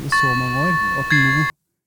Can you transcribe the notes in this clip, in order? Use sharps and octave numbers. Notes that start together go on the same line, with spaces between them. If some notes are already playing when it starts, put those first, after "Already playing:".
C#6 A6
G#6 A6 C7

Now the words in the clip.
i så mange år, Mm. at nå